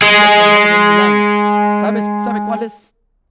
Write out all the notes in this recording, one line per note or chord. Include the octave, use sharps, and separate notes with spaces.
G#3 G#4